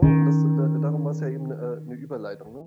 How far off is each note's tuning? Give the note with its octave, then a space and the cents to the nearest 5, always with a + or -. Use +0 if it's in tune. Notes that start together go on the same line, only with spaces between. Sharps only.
D#3 +0 C#4 +10